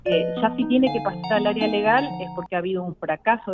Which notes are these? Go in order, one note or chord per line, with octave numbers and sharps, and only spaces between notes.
D5
F3 B4 D#5
B3
D#4
D3 F5 G#5
F3
F#5 A#5
B3
D#4 F5 G#5
D3
F#5 A#5
F3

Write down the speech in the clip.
Eh, ya si tiene que pasar al área legal es porque ha habido un fracaso